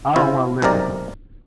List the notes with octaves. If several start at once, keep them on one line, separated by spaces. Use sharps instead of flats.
C3 E4 F4
B1 C3 G#3 A#4 D5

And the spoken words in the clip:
I don't want to listen to him.